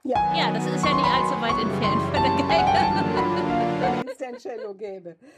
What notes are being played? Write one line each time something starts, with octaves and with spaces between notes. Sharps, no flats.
D#3 F#3 B3 G#5
C#6
C6
B5
C6
F#2 C#3 E3 G3 C#6
C6
A5
G#5
F#5
G5
G#5
D3 F#3 A#3 D4 F4 A5
B5
F5
F#5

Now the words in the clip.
Ja. Ja, das ist ja nicht allzu weit entfernt von der Geige. Wenn es denn Cello gäbe.